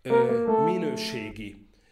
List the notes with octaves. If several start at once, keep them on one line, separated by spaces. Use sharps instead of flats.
A#3 A#4
A#3
A3 A4